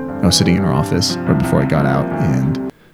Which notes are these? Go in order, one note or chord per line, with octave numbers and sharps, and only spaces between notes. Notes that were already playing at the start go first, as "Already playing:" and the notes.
Already playing: E2 D3 A3 C4
G2
E3
G3
G2
G2
C3
F3
C2
C2
C3
F3
A#3
D2
C3
G3